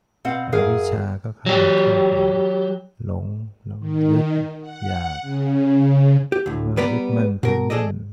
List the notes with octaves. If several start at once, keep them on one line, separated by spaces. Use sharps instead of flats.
B2 C4 F5 F#5
F#2 G#4 A#4 F5
F#3 G4
D#3
F#5
C#3
G4
D2 A2
G3 B3 B4 D5 A#5 B5
B2 A#4
G#4 A4 D5 D#5